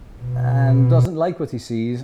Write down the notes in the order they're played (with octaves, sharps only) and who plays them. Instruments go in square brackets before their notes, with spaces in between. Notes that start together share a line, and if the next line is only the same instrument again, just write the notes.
[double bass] B2